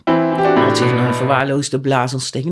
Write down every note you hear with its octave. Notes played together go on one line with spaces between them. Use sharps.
E3 C4 E4
E3
G4
D4 F#4
A2
B2
B2